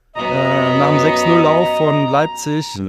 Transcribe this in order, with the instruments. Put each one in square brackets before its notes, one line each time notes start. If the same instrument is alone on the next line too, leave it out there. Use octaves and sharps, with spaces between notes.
[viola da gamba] F#2 B3 [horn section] D#5 [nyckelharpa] A#5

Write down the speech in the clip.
Äh, nach dem 6-0-Lauf von Leipzig mhm.